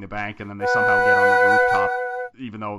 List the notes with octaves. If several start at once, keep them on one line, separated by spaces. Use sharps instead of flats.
B4 F#5